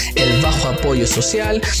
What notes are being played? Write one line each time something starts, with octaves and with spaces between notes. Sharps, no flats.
E4 A#4 C5 E5